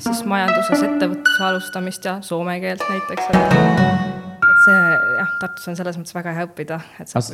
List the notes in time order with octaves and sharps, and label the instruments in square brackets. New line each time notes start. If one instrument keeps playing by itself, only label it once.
[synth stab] A#3
E5
D4
F#6
[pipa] D5
F#3
[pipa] D#3 E3 G#3 [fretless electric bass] F#3
[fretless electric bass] C#3 E3 A3 [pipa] F#3 B3 F#4
[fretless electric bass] G2 F#3 [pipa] F#4
[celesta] F6